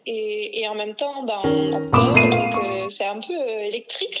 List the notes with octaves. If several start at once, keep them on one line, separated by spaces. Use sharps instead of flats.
D#3 C#4 A#4
A1 A#2 B3 B5 D6 E7
A#2 A3 B3 C7 D#7
F5
C#6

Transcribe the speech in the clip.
Et, et en même temps, bah, on a peur, donc euh, c'est un peu électrique